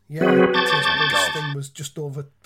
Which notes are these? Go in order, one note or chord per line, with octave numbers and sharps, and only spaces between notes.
F#3 C4 F#4 G#4 B4
A5 C#6 D6 G6 A6